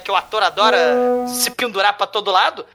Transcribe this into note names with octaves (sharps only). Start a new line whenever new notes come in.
B3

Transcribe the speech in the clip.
Que o ator adora se pendurar pra todo lado.